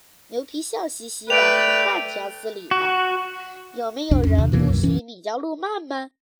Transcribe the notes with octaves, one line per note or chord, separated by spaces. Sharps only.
A3 B4 D5 G5 D7 F7
F#4
C2 F#2 D4
F2 C#4
D#2 C3
B2 E3 F3 A#3
C2 F#2
E3 C#4